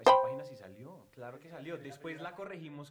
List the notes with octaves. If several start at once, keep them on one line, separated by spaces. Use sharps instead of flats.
C5 G5 B5